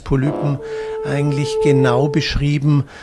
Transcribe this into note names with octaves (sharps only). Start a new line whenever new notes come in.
G#2 B2 D4 E4 F4
A4